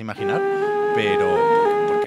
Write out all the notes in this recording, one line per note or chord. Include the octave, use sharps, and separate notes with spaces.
G4
G#4
G#4
A#4
G#4